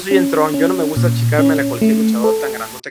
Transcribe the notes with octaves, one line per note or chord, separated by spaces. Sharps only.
C#4
C#4
A#2
C#4
A3
A4